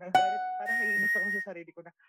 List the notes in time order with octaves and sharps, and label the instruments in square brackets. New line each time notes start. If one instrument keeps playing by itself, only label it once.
[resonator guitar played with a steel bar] F#5
[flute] A#6